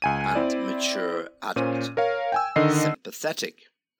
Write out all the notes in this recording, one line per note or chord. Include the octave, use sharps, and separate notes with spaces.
C#2 G#5 D#7
C4 E4 D5
A#2 C#4 C5 D#7
A#4 C#5 F5
G5 G#5 E6
D3 D#3 D#5 C7